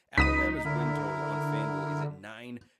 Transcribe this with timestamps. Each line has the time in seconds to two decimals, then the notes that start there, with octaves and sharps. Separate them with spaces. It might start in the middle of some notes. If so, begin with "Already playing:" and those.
0.18 C#2 D#4 B4 D#5 D#6 B6 D#7
0.65 D3 E4 A#4